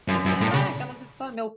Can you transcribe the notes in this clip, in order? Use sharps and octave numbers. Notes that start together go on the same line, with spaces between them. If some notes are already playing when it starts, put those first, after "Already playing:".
F#2
F#2
A2
C#3